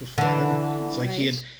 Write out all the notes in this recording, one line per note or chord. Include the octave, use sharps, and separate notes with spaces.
D3 E3